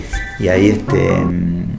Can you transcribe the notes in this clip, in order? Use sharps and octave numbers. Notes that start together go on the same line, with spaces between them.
G5 A6 B6
B3 C#4
C#3 C#4 F4 F#4 B4
F#3 G4 A#4 C#5